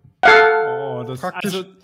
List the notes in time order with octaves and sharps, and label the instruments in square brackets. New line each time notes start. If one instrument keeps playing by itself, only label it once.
[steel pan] A4 F5 F#5